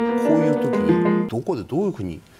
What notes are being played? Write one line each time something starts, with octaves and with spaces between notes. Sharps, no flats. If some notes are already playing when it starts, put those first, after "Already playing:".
Already playing: A#3
B3
D4
B3
B3
G#3
F3
G#3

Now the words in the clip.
こういう時にどこでどういうふうに、